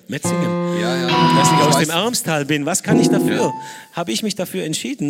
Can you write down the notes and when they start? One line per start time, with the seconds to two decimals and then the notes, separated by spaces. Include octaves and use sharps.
0.24 F3
1.10 D#3 E3 B3 F#4 B5
2.88 D#3 E3 F#3 B3 C4 F4
3.39 A5